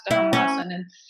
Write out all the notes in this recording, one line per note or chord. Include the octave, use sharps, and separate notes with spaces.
E4
C#4